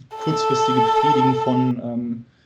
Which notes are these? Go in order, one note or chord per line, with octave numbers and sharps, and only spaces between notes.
A4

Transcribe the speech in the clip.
kurzfristige Befriedigen von ähm,